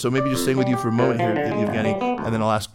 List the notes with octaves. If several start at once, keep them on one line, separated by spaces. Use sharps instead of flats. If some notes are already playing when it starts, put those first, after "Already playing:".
D5
F2
G3
G4
A#2
F3
D3
G#3
G1
G3
B3
D2